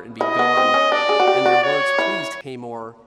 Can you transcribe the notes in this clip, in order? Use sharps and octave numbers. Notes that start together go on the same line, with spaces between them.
E4 D#5
B3
C4
C#4
D4 D5
G#4
F#4
G4
F#4
C#5
E4